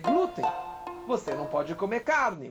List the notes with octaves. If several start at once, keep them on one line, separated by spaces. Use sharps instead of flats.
F4 D#5 F5
F3 F#5 A5
F4
E4 D#5